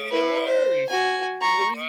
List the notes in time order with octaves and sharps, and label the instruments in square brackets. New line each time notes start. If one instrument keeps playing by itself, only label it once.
[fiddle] E4 B4
C5
F#4 G#5
A#5 C#6